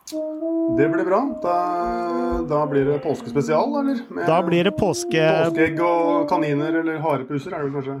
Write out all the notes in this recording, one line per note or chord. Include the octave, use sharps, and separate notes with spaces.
D#4
E4
D#4
A#3
B3
C4
A#3
C4
D#4
F4
E4
D#4
D4
D4
E4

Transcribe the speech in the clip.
Det blir bra. Da, da, blir det påskespesial, eller? Med da blir det påske... Påskeegg og kaniner, eller harepuser, er det kanskje?